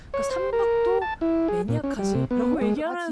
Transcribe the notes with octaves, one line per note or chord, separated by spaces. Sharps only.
C#5
C5
A#4
A5
E4
G#4
A#2
C#4
G3
C3
B3
G#3